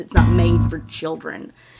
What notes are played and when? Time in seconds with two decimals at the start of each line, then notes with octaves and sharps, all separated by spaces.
0.16 A1 D2 G#2 A#3